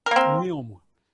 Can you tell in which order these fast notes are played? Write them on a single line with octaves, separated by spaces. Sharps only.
A#4 A#3 C4